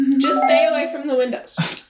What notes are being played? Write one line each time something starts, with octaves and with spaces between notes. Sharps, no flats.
E6
D5
F#5
G5
E5